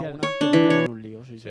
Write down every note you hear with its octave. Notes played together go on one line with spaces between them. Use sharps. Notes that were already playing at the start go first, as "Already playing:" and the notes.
C#5
D4
E3
C#5